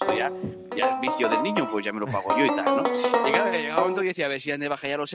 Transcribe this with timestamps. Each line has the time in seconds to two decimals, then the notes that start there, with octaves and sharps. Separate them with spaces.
0.01 G3
0.09 F#3
0.72 B3
0.82 C4
1.07 D#4
1.24 E4
1.32 D#4
1.57 E4
2.30 D#4
2.49 D4
2.66 C#4
2.85 B3
3.04 B3
3.14 A#3
3.24 A3
3.34 A#3
3.78 F#3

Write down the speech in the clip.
esto ya, ya es vicio del niño, pues ya me lo pago yo y tal, ¿no? Y claro, llegaba un momento que decía, a ver si han de bajar ya los